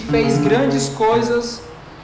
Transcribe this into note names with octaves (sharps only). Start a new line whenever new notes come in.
D3
C#3
D3
C#3
C#3
B2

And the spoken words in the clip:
fez grandes coisas